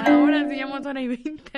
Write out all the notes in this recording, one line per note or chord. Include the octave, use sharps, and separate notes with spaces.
D4 F4 D5 F5 F#5